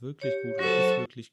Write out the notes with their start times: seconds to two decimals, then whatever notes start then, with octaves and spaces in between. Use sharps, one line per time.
0.21 G4 C#5
0.59 F#3 F#4 A4 C5